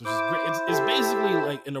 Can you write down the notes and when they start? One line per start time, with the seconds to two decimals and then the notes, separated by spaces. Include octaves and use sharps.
0.05 E4 C5 D6
0.68 G4 A4 E5